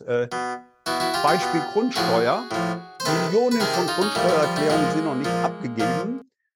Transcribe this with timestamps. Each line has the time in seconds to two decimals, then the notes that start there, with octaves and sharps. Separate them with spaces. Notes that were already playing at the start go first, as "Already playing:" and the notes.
0.32 B2
0.86 B2 E4 F#4
1.00 E4 F#4
1.14 F4 G4
1.28 F4 G4
1.41 B2
1.96 A2 F3 F#4 G#4
2.51 A2 F3
3.00 C5
3.05 C3 D#3 A4 B4
3.51 B4
3.60 C3 D#3 G#4 A#4
3.74 G4 A4
3.88 D#4 F4
4.02 C#4 D#4
4.15 A#2 F3 G3 A3
4.29 F3 G3
4.42 F3 G3
4.56 G3 A3
4.70 A#2 F3 G#3 A#3
5.24 A#2 F3
5.80 A#2 F3